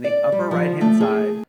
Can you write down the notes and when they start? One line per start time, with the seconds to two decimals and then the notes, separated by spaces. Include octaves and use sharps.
0.04 D5
0.32 G3
0.51 F3
0.81 A3
1.01 G#4